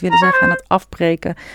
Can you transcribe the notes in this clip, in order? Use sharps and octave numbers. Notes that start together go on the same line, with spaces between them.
A#5
C#5
C5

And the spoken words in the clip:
willen zeggen aan het afbreken,